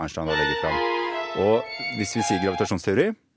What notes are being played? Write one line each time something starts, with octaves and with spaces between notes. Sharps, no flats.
A#4 A5 F#6 A#6
F4 G#4 A#4 G#5 B5 C6
A4 E5
F5 C#7
F5 G5 G#5